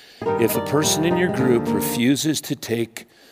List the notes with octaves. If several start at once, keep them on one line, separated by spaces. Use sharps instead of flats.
G#4
G2 D#3 G3 G4 A#4
D#5
A#4 D5
F2 C3 G3
C4 D#4
G#3
D#2 D3 F3
A#3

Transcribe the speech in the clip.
if a person in your group refuses to take